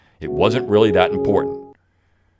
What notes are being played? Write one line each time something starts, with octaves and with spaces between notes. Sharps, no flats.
C#2 B2 A3 C#4 F#4
C#2 B2 G#3 G#4
F#2 C#3 G#3 C#4 G#4